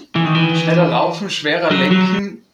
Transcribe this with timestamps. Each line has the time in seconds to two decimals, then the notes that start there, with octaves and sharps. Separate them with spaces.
0.16 E3
0.25 D#3
0.35 E3
1.71 F#3
1.91 F#3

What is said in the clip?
Schneller laufen, schwerer lenken.